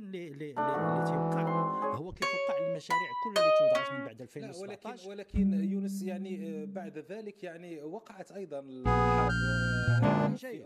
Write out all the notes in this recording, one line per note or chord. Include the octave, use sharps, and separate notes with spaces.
A3 D4
G#2 E3 F#4
C4 C6
G#4 C#5
C#5
B5
D#5
C#4
G3 G#3
A#1 B3 G#4
F6 G6
A#2
F#2 A#2 D3 G#3 A#3 D4